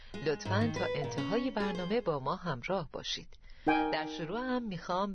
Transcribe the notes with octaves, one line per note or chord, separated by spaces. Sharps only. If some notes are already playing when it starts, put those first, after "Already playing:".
G#3
G#2
D#3
B4
A#2
C#4
G#4
C5
D#4 A#4 G5 G#5